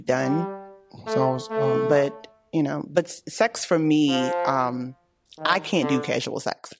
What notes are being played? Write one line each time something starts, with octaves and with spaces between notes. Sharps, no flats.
G3
A3
A3
F3
D#3
D3